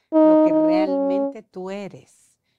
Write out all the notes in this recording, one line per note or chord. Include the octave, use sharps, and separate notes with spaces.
D#4
D#4
C#4